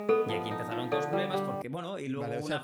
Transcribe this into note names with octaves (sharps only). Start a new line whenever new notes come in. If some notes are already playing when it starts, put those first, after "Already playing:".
Already playing: G#3
B3 A4
F3
D#4
F3
D3 A4
G3
G3